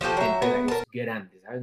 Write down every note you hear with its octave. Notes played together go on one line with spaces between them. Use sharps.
F3 F#4 G4 A4
F#3 E5
B3
A#4 A5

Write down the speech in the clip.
de empresarios grandes, ¿sabes?